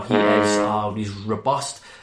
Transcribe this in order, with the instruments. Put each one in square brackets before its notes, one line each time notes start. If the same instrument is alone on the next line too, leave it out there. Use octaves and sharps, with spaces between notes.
[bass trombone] G#2